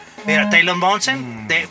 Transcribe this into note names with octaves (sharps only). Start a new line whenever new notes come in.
G#3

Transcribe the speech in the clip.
Mira, Taylor Momsen, Mm.